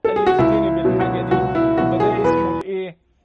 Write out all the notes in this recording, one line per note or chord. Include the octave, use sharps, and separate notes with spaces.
A4
G#4
F#4
C#2 E4
B2 F#3
F#4
C#2 F#4
E4
B2 F#3 F#4
G#4
E2 B4